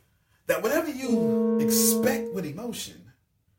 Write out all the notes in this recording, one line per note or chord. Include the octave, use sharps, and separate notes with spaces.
A3 A#4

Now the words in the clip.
that whatever you expect with emotion,